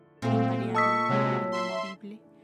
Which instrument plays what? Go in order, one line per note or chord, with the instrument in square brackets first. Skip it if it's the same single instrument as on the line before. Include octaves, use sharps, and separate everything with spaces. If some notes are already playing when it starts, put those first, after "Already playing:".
[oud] A#2 A3 [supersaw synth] C4 [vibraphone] F5 C6
[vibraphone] D#5 D#6 [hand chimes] A5 E6 B6 [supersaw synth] C#6
[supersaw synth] C3 F#3 G#3 [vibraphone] C#5
[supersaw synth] E5 C6